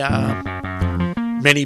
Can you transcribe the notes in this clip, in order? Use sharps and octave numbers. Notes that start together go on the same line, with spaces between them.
F#2 A2
F#2
F#2
F#2
F2 F3
F3
A#3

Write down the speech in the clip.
uh, many